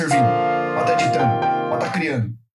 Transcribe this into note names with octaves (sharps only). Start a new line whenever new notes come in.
D3 F3 A#3 F4 F5
C3 D#3 A#3 F4 F5
G5
G5